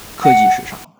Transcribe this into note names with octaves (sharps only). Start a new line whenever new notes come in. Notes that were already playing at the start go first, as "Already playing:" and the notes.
F#5